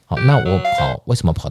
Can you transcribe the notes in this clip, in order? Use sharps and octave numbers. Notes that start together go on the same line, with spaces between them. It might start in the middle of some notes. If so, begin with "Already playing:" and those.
G4
F#5
F#3
F5
C5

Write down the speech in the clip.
好，那我跑为什么跑？